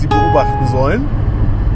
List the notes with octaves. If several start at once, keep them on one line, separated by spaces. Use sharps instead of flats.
G#4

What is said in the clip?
sie beobachten sollen.